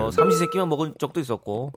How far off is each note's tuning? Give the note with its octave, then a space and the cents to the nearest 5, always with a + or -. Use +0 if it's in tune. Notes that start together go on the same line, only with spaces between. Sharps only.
A#4 +10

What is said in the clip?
그래. 삼시세끼만 먹은 적도 있었고.